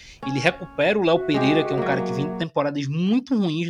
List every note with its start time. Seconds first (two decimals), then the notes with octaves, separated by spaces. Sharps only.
0.23 C#4
1.12 F#4 E5
1.34 G#3 G4
1.78 F#3 A#3